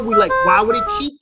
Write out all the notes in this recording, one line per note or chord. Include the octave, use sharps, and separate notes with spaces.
E5
C5
E5
G#4